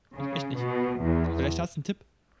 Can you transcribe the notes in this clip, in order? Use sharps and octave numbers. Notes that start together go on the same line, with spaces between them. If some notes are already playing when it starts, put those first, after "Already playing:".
C#3
B2
E2